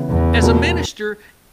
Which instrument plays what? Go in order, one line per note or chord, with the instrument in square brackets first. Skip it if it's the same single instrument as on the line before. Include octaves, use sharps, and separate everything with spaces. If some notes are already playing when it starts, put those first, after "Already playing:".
Already playing: [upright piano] C#3 E3 B3 E4
[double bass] E2
[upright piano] C#2 B2 A#3